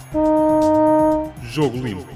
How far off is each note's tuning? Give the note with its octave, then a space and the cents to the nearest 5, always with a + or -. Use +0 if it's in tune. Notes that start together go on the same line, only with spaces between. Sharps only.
D#4 -10